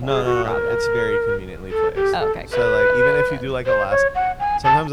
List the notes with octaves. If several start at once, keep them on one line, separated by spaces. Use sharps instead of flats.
G#4
F#4
A#4
A4
G4
A4
B4
C5
C#5
F#5
G#5
A5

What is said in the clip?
corner? and no, grab no. them? It's very conveniently placed. Oh, okay. Good, so like good, even good, if you good. do like a last sometimes